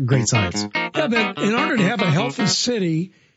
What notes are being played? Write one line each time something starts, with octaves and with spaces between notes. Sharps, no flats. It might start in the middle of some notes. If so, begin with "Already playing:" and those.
G#2
F3 A#3 D#4
G#2
F3 A#3 D#4
D3
G3 B3 D#4
D3
G3 B3 D#4
C#3
F#3 A#3
C#3
F#3 A#3